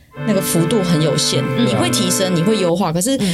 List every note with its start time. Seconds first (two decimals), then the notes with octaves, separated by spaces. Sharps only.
0.17 D3 B3 D4 A4 C5
0.55 D3
0.94 D3
1.33 C3
1.71 B2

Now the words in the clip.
那个幅度很有限，嗯你会提升，你会优化，可是